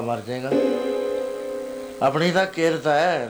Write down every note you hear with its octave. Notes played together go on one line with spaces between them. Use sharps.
B3 C4 D4 G#4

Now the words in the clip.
ਮਰ ਜਾਏਗਾ। ਆਪਣੀ ਤਾਂ ਕਿਰਤ ਹੈ,